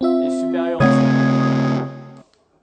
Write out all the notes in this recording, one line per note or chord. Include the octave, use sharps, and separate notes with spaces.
C4 F4 E5
C#3 A3 C4 C#5 D#6 G#6